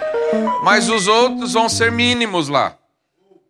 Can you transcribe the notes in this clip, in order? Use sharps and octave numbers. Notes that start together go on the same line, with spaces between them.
D#5
A#4
A3
B5
A#3
B6
B3
G2